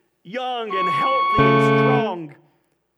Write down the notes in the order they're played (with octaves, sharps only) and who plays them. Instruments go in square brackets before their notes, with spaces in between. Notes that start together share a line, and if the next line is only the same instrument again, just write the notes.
[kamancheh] C#6
[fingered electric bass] C#3 [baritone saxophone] A3